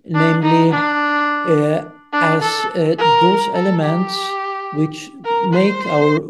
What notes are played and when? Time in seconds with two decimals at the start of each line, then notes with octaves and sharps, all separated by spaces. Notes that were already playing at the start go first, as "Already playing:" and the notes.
0.14 D4
0.43 D#4
0.70 D4
2.12 D4
2.41 A4
2.98 A#4
3.54 A4
3.83 G4
5.24 A#4
5.53 C5